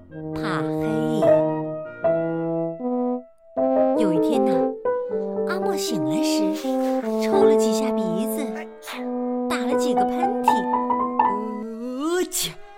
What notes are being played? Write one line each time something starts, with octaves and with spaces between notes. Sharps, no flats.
D#3
E5
D#5
E3 E5
B3
C4 E5
D#5
D#4 B4
A4
C4 G4
B4
A4
B4
G3 A4
A4
G4
D#4
C4
A3
G4
A4
B3
B4
F#5
G5
A5
B5
B5
C6
A5
B5